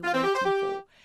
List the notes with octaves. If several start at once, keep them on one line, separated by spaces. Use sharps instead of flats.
F4
C4
G4
C5
G4